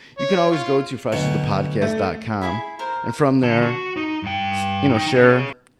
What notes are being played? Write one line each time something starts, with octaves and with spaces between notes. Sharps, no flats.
C#5
F4
D2 B2 F#3
A3
E4 F4 G#4 B5
A#4 C5
D3 A5
F#4
D#4
G2 G5
D#4 G5
C#4 G#4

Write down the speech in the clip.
You can always go to freshisthepodcast.com and from there, you know, share